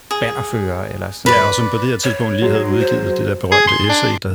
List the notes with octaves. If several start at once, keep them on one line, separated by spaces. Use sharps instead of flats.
G#4
B4 D5
C#5
F#3 G#3
C5
G#4
C6
D4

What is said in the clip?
bannerfører. Eller sådan. Ja, og som på det her tidspunkt lige havde udgivet det der berømte essay, der